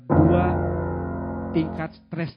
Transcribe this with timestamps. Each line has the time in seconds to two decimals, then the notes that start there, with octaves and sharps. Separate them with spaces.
0.10 F1 B1 D3 F3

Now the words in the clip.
dua tingkat stres